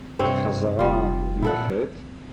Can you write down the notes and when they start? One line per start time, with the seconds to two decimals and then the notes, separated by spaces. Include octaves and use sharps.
0.19 G2 C3 C4 C#5
0.79 F1 G3 F4
1.42 A#2 E4 A4 F#5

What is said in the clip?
כחזרה מהחטא